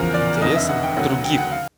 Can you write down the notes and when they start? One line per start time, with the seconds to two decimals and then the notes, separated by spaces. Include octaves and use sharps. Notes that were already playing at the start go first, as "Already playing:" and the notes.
Already playing: E2 C#3 F3 A#4
0.14 D5
0.41 F1 F2 D3 D#5
0.56 E5
0.69 F#5
0.83 G5
0.97 D2 C#3 F#3 F#5
1.10 F#5
1.24 G5
1.38 F#5
1.51 F5